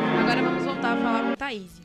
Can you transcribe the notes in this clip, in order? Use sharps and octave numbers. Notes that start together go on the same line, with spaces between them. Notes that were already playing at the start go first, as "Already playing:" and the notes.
Already playing: D#3 F#3 A3 C4
F4
G3 A#3 C#4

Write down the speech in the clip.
Agora vamos voltar a falar com Thaís.